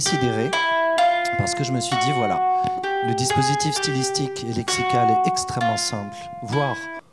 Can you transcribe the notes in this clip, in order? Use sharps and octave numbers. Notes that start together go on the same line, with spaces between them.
G4
E4
F4
F#4
G4
G#4
G4
F#4
F4
E4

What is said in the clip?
sidéré parce que je me suis dit, voilà, le dispositif stylistique et lexical est extrêmement simple, voire